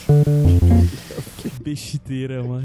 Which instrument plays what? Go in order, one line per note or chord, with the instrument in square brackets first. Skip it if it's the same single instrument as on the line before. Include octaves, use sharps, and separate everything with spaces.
[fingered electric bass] D3
D3
F2
F2
A#3